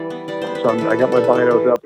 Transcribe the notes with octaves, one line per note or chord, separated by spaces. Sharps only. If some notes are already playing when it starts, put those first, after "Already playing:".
Already playing: E3 G3 D5
B3
G3 D5
B3 C5
B4
B3 A4
E3 B4
A4
G3 B4
G3 A4
B4
E3 A4
E3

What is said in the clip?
Uh, so I'm, I got my binos up.